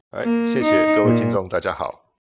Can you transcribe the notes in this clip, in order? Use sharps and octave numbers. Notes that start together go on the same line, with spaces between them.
A#3
D#4
A#2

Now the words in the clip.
哎，谢谢各位听众，大家好。